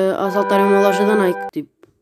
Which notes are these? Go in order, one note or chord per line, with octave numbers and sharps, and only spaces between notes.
G3 B4 G5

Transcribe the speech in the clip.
a assaltarem uma loja da Nike, tipo.